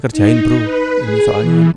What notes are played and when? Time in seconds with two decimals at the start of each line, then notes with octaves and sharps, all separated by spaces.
0.12 D#4
0.63 B4
1.00 G#4
1.41 E3